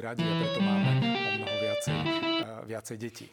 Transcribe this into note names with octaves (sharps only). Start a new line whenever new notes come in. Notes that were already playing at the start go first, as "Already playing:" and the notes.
E3
C#5
G3
C3
A#3
G4
D5
D#2
E4
E4